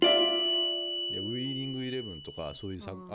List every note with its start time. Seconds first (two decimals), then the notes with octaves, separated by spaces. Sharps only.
0.02 F4 D5 E5 F#7